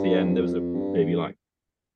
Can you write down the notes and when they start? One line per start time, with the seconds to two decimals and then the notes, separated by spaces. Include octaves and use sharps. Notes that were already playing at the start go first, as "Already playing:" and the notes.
Already playing: G2
0.25 F2
0.75 G2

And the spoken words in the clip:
The end there was a maybe like